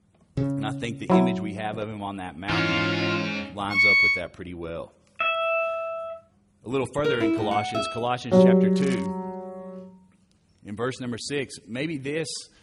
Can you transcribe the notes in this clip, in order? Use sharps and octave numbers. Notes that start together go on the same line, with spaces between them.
C#3
F#3 E4
G#2 E3 C#4 D#4 F4
C#6
E5
A#4
E4
A2
F#5
E5
F#3 G3